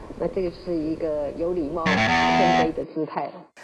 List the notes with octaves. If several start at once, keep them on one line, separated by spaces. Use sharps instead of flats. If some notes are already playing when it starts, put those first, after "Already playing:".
F#2
A2
E2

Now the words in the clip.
那这个是一个有礼貌、谦卑的姿态。